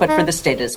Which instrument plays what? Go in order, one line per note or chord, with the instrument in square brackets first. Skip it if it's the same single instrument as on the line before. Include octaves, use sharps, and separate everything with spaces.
[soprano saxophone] D#4